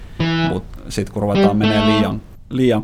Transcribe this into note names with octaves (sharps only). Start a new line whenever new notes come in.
E3
G3
A3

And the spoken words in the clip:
Mutta sitten kun ruvetaan menee liian, liian